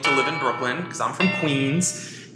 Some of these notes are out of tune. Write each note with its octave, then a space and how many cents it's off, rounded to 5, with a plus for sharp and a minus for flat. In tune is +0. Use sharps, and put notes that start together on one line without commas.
E3 +0 A#4 -40 D5 +0
D4 +35 E5 +45 A#5 -35